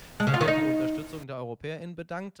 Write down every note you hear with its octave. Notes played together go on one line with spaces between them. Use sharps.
G#3
C#3
F4
D#3
D#4